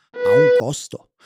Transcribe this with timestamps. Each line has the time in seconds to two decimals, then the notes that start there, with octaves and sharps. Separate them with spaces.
0.18 B4